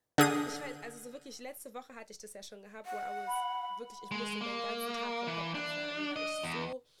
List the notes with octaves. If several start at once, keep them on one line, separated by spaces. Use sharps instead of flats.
D3 G#4 D#6
F#5
B5
G#3
A#3
E3
D4
D#5
E2